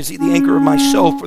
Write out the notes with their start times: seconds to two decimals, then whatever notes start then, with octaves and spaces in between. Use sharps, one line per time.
0.19 C#4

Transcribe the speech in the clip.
is He the anchor of my soul for